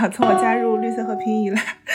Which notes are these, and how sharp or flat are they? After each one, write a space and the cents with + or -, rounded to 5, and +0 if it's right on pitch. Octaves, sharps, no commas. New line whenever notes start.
F#4 +10 F5 +15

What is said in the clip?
从我加入绿色和平以来，